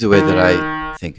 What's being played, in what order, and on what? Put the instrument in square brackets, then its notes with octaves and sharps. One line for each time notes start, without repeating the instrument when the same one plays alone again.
[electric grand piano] D#3